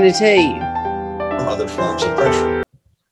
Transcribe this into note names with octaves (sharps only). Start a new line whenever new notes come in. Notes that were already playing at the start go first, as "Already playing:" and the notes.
Already playing: E3 D4 F5 G5
G5
E2 A5
G5
A5
G3 G5
D5
D4 E5
E3 C5
A#4
G4
E2 A4